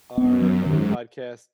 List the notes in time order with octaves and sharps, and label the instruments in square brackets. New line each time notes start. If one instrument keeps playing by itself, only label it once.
[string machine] F#2 [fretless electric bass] B3
[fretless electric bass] F#3
[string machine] G#2 [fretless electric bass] D#3